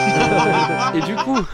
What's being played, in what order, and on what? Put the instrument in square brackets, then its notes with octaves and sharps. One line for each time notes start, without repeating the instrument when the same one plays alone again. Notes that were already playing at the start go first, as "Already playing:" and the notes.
Already playing: [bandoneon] C3 G5
D#3
C3
G3
C3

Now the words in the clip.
Et du coup,